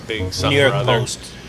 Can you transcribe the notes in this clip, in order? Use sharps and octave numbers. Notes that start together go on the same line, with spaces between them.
F#2
F#2
G#2
B2
C#3
B2